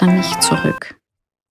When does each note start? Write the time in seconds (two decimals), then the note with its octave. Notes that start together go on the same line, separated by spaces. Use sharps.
0.07 C4 E4
0.19 E4
0.24 F3
0.32 A4
0.39 C4 A#4
0.54 F3 C5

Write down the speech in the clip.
lang nicht zurück.